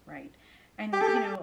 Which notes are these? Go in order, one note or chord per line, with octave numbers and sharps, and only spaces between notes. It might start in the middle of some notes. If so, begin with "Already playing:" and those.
G4
A4
G4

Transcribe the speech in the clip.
right. And you know,